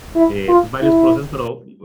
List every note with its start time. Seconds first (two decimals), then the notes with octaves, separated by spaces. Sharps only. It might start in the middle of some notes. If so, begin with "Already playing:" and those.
0.16 E4
0.49 F4
0.82 E4